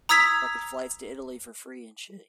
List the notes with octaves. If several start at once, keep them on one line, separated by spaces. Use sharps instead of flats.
A#5 D#6 E6 G#6 B6 F7